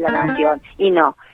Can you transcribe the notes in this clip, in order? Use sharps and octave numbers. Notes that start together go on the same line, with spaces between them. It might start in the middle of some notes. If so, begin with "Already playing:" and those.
A#3
D4
D#3
C4
D4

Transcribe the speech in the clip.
la Nación. Y no,